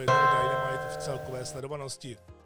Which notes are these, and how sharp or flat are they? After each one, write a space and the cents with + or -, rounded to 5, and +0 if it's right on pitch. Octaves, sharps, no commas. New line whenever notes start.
D#3 -40 C5 +0 E5 +0